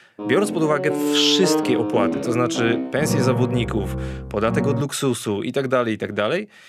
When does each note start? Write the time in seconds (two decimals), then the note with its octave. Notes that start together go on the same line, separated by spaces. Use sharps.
0.19 G#2
0.41 F1
0.62 F#3
0.89 D3
1.43 D#3
1.62 G#2
1.93 E2
2.11 C#2
2.24 E3
2.55 C2
2.96 A#2 C#3 E3 F#3 G3 A#3
3.54 C2
4.43 A#2 F#3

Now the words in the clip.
biorąc pod uwagę wszystkie opłaty, to znaczy pensje zawodników, podatek od luksusu i tak dalej, i tak dalej,